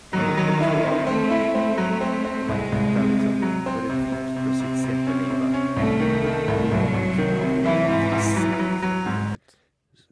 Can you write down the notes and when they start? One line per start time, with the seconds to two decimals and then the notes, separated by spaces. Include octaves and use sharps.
0.13 D#3 F#3
0.37 F#3
0.61 E4
0.84 C4
1.07 A3 C4
1.30 E4
1.54 A3 C4
1.78 F#3
2.01 C4
2.24 C4
2.48 C2 G#3
2.72 C2
2.95 C3
3.19 C3
3.42 F#3
3.66 C4
3.90 C3
4.12 C3
4.36 C3 C4
4.60 C3
4.84 C3
5.07 C#4
5.30 C3
5.54 C#4
5.77 C2 A3
6.01 D#3
6.24 D#3
6.48 C2
6.71 C2 F#3
6.94 C2
7.18 D#3
7.41 C3
7.64 E3 E4
7.89 G#2
8.11 G#2
8.36 F#3
8.59 F#3
8.82 F#3
9.06 G#2